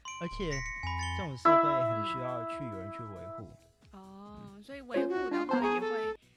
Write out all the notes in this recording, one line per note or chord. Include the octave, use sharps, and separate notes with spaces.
C6 D7
D1
A#6 B6 C#7
C#7
F2 G#5 B5
A6 C#7 G7
E4 E6
C#4 F4 C5 C#5
F#4
D4 F4
B3 C5 A5 C6
G#4 A#5 C#6
A4